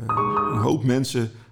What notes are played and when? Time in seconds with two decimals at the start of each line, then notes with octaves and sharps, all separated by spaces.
0.09 D#6
0.17 G#3 C#6
0.37 D#6